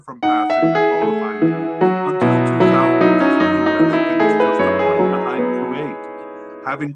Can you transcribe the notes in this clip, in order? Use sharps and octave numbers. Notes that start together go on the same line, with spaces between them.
D#4 F#5
E5
E3
G#4
A3
E3
F#3 F#4
B2 E4
F#3 E4
E4
F#3 D#4
C#4
F#2 D#4
D#4
E3
E4
A3 G#4
B4
F#2 C#5
G#4
F#3
B3